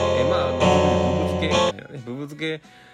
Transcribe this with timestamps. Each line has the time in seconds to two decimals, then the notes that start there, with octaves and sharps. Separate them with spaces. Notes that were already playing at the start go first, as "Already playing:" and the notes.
Already playing: F2 C3 F3 G#3 C#4
0.61 F2 D3 F#3
1.51 F3 A3 C#4